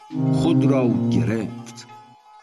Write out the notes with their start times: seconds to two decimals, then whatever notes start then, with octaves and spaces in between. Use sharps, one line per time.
0.13 C3 D#3
0.49 C3
0.86 A#2